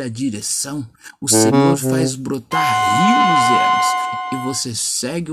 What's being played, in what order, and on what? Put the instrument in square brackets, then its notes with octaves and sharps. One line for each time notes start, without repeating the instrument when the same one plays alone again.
[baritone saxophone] A2
C#3
C3
[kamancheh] F#5 C6